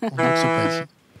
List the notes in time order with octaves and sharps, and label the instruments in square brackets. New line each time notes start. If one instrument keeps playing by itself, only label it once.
[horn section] E3